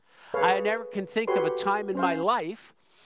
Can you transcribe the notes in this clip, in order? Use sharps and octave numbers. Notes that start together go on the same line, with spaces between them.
G#4 A4 B4 C#5 F5
F#4 G4 A4 B4 C#5 C6
C#4 C5 F5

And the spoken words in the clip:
I never can think of a time in my life